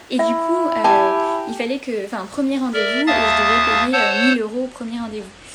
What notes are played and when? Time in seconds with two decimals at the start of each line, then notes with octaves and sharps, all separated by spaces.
0.19 E4 E5
0.84 G4 G#5 A5
2.73 A#4 D5 E5
3.07 D#2 E5 F5 A5 D#6 A6
3.93 C5 C#5 F#5 A5 E6 G6